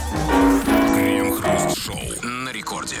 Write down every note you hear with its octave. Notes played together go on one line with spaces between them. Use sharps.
G#2 D#3
C#4 D#4 G4 A#4 B4 A#5
A3 B3 C#4 E4 F#4 B4
C#2 G2 D#3 F4 F#4 D#5